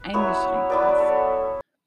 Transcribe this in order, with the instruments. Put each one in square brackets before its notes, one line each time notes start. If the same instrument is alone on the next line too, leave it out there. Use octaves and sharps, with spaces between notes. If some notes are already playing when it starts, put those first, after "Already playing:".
Already playing: [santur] B4
F#3 B3 E4 C#5 E5
F#3 B3 E4 B4 D5
A4 C#5